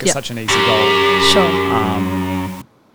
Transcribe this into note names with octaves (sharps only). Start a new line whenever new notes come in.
F#2 G4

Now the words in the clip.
it Yep. such an easy goal. Sure. Um,